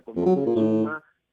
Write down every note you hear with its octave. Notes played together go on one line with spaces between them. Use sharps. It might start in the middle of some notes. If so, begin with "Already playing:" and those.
F2
F#3
C#3
A#2
A2